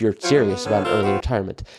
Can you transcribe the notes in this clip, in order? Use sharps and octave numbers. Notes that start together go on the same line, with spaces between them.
F3 F#3 F4 C#5
F#2 G#3
B3
D3 B3 C#4
F4 A4 A#4 C5
B3 C4 F4 F#4